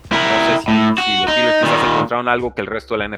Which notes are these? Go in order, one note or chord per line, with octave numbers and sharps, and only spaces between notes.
E4 A#4
A2
F#4
D#4
A#2 D#3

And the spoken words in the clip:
y no sé si, si los Steelers quizás encontraron algo que el resto de la